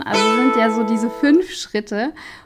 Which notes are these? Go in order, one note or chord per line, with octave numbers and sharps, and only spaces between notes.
E4 A4 B4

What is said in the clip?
Also sind ja so diese fünf Schritte.